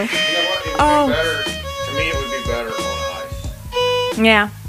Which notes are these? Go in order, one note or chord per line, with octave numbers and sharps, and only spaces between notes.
D#5
C#5
D#5
C#5
C#5
B4